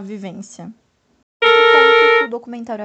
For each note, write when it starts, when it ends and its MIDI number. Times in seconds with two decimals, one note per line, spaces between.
1.43 2.19 69
1.43 2.19 70